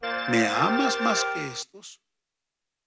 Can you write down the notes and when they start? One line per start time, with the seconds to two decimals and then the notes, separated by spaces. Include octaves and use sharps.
0.03 A#2 A#3 C5 A6
0.59 G4 A#4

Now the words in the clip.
¿me amas más que estos?